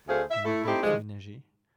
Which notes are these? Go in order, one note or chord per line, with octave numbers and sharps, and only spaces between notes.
D2 D3 A3 G#4 C5 F5
E5
A3 E4
A3 C4 D#4 E4 G4
D3 D#3 F3 G3 G#3